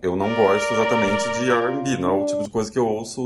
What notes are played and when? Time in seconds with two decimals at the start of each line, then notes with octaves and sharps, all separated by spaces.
0.23 A#4 D5
1.49 F4
2.05 D4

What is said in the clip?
Eu não gosto exatamente de R&B, não é o tipo de coisa que eu ouço